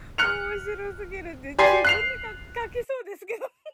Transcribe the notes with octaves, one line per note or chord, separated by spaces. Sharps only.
F6 F#6 C#7 F7
G4 D5 G#5 C6 C7
F#6 C7 F7